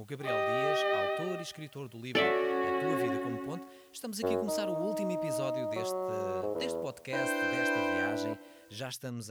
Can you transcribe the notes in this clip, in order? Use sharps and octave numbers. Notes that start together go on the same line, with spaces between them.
G4 D#5
C#4 F#4 A4 D5 E5
F#2
D#4
F#3
G#2
E2
D4 E4 B4 C5 G5